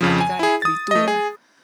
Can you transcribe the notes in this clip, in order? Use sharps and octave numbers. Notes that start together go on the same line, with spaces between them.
F2 C#3 F3
G#5
E4 G#4
D#6 A6
A3 D#5
G#4